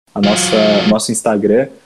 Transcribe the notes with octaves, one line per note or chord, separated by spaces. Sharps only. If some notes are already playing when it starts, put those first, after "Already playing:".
F#3 F4